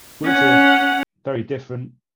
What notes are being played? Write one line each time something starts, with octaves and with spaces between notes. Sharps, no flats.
C#4 F#5